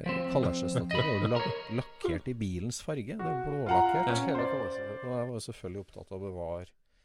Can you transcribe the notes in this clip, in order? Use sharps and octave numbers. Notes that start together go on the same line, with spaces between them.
F3 C4
D#5 B5
A#4 C#5
F#4
F4 F#5 A#5
C#4
C5 D5